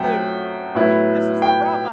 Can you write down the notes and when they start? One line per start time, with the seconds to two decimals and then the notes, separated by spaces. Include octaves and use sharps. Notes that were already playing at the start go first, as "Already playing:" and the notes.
Already playing: F#2 F#3 A3 C4 E5 F#5 G5
0.75 A2 F#3 B3 E4
1.42 G5